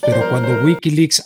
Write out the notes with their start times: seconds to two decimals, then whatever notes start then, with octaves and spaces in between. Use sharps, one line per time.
0.03 D5
0.12 C5
0.21 A#4
0.43 C5
0.49 A#4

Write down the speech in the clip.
pero cuando Wikileaks